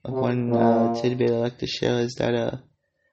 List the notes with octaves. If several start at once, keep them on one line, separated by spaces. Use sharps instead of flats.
C3
A#2